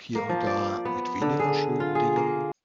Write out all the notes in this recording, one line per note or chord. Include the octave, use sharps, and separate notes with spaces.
A#3
F3
D5
B3
D3
G#4
F4
G#4
A#3